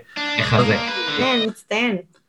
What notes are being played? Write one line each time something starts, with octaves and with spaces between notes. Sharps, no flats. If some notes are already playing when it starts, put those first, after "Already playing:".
D4
G#3
A#3
B4
D3
D#5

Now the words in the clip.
מחזק. כן, מצטיין.